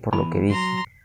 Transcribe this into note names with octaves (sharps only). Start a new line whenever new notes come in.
E2 G2 E3 B5
F#3 A#5 C6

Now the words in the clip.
Por lo que dije